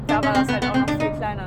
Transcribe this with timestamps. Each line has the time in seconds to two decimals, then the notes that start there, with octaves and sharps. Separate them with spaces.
0.09 D4
0.23 C#4
0.35 C4
0.49 B3
0.62 B3
0.74 C4
0.88 D4
1.00 D#4